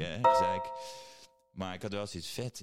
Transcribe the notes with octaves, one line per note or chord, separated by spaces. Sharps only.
C5 E5 A#5 E6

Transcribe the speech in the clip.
eh, gezeik. Maar ik had wel zoiets vet.